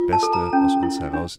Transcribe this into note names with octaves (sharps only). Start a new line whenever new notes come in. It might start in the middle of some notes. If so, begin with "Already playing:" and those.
Already playing: F4
A5
A4
A#5
C#4
E4
D4